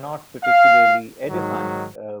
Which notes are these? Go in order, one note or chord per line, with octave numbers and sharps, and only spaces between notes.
F5
G#2 D#3 F#3